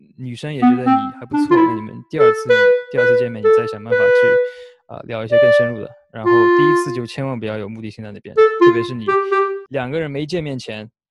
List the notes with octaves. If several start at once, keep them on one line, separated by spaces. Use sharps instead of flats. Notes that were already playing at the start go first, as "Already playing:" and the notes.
B3
C4
D4
F4
E4
A4
B4
B4
A4
B4
D5
F4
A4
F4
G4
G4